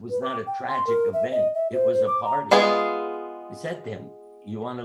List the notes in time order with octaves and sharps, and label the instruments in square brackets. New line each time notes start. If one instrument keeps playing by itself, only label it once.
[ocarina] B4
D6
G5
C6
A#4
E5
D#5
E5
C5
C5
D6
A#5
[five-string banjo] G#3 B3 F4 G#4